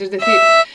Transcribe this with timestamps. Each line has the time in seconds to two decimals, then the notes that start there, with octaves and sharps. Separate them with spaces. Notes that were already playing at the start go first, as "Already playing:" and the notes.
0.22 E5